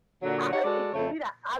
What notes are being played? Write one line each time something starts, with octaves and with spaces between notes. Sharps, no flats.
A#2 D3 F#3
D#4 G4 C#5 F#5
G#3 F#4 A4 D5
F2 C#3 A3 C#5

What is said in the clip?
Ah, eh, mira,